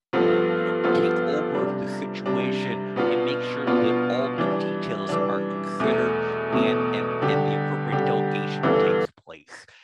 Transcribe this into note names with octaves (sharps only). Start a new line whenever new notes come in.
G2 F3 B3 F4 A4
G2 F3 B3 F4 A4
C3 G3 D4
C3 G3 D4
B2 B3 D4 F4
B2 B3 D4 F4
E3 G3 D4
E3 G3 D4
E2 B2 A3
E2 B2 A3
D3 G3 D4 G4
D3 G3 D4 G4
G2 E3 B3 D4 A4